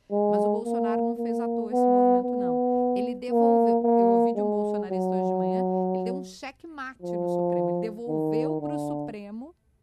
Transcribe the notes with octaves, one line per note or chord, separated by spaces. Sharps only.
G#3
A#3
A#3
B3
B3
A#3
A#3
G#3
F#3
F3
D#3
D3